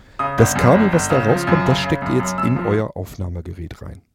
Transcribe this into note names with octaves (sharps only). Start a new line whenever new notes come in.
C#3 D#6
G1
F#2
G1
G1
C#3
F3
F#2
C#3
C#3
F#2
F#2
F#2 E6
F3